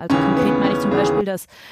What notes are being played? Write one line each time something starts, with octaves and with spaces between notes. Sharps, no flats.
D#2 C#3 E3 C#4
B3
C#4
D#2 C#3 E3 G#4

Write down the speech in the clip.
Also konkret meine ich zum Beispiel, dass